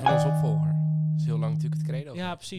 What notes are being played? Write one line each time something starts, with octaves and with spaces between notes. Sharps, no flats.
D#3 D5 F#5 G#5